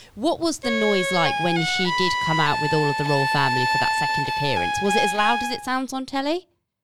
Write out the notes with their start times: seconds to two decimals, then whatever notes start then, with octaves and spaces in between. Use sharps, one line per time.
0.65 C#5
1.25 G#5
1.56 F#5
1.86 B5
2.46 A5
3.07 A5
4.27 A5
4.57 G#5
4.87 G#5
5.17 G#5